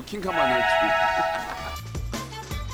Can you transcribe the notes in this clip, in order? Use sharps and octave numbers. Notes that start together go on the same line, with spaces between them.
E5 F#5 G#5 A#5